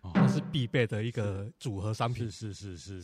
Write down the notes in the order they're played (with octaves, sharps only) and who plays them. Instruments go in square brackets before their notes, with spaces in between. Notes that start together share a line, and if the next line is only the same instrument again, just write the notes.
[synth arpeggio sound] C3 D#3 E3 F#3 G3 C4